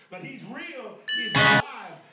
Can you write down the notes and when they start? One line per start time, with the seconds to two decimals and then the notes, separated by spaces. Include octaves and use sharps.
1.08 A6 F#7
1.36 C#3 D#5 C#6 F#6 B6